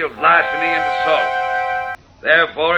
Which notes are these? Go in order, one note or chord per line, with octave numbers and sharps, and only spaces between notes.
C5 E5 F#5 G5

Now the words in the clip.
of larceny and assault. Therefore,